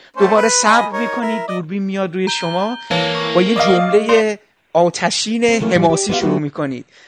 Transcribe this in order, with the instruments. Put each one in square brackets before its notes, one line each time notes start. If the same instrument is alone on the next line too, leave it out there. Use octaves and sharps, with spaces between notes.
[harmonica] A3 C#4 C5
B4
D#5 G#5 B5
D#4 A#4 C#5
E4 A#4 E5
D5 D#5
[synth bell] A#5 G6 G7
[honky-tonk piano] E3 [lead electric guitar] A#3 [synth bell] C#5 F5 A5
[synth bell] C#6
[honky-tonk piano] D5 D#5 F5
G#3
[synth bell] A#4 D5 F5 [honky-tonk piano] C6
[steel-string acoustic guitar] C4
E3 F#3 A3 A#3 C#4
A2 E3 G3 F4
G4 D5
B3 F4 G4 E5 F5
F#3 B3 D#4 E4 F#4 G4